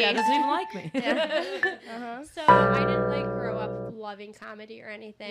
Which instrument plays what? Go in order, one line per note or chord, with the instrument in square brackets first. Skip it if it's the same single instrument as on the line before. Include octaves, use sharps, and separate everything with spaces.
[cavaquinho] A5
[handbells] A6
[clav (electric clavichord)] B1 G3 [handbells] B5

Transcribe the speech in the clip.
dad doesn't even like me. Uh-huh. So I didn't like grow up loving comedy or anything.